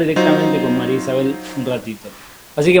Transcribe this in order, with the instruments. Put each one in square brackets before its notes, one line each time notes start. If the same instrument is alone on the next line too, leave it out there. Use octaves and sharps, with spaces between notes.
[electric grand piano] F#3 D#4 F4 C5